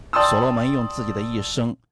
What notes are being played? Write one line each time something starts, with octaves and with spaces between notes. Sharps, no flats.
D5 G5 A5 C6 D#6 E6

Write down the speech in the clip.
所罗门用自己的一生